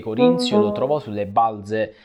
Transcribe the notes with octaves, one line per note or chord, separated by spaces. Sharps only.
B3
G#3